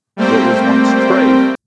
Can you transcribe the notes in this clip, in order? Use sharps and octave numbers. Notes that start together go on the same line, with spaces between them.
G3 A3 A#3 C4 C5 G5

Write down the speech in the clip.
What was once treif